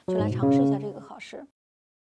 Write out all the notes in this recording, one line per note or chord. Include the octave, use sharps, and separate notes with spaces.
F#3
G#2
B2
C#3